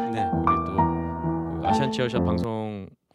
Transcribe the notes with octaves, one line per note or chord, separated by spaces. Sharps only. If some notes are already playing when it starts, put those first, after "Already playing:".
Already playing: A#3 G5
G5
E2
D6
E2 A#5
E3
G5
A3 A5
F2